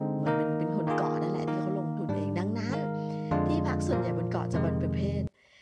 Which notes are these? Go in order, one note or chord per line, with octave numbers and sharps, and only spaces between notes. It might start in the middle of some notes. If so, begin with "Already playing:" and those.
Already playing: D3 G#3 C4 D#4
D#3 A#3 D#4 A#4
D#3 A#3 F4 G#4
D#3 A#3 D#4 A#4
G#2 G3 D4
D#3 G#3 D#4 A#4 F5
F2 D3 G#3 D4 F4
A#2 F3 A#3
F2 C3 D#3 G#3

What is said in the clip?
เหมือนเป็นเป็นคนเกาะนั่นแหละที่เขาลงทุนเองดังนั้นที่พักส่วนใหญ่บนเกาะจะเป็นประเภท